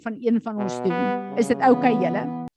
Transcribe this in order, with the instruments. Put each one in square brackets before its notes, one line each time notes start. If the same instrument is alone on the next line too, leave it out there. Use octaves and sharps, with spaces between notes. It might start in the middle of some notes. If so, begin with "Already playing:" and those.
[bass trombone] B2
[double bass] G3 [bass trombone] B3
[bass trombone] C#3
[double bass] E3 B3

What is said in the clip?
van een van ons doen. Is dit oukei okay, julle?